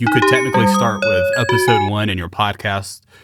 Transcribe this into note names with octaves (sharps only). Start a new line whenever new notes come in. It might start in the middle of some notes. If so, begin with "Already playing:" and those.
D#4
G4
C#7
G3
D#6
C#5
G#6
F#4
G#5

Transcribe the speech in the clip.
You could technically start with episode one, and your podcast